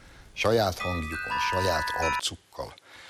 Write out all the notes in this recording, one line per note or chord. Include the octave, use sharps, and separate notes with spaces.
D6 D#6 B6 D#7
F#6 G6 E7
A#5 B5 D6 G#6 A6 B6
A6
F#6 G#6 B6
B5 E6 A6 D7 D#7